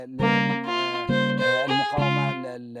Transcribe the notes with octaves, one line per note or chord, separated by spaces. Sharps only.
C#3 G3 A#3 C#4
F4
C#3 G3 A#3 C#4 C5
C5
G#4
C#3 G#3 C#4 F4